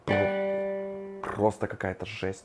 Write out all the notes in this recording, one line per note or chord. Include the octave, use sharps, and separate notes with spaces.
G3 D5 F#5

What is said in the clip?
Просто просто какая-то жесть.